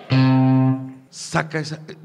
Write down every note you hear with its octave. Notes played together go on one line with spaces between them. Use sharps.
C3